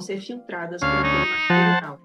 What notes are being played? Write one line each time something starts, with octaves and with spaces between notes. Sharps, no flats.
D2 C#4 F5
D#4
F3 C5 F#5 A5